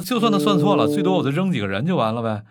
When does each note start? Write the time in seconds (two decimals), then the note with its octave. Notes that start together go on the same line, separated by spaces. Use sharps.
0.17 D3